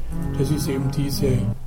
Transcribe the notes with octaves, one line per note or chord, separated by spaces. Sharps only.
F#1 F#2 C#3 E3
F3
A#1 A2 G3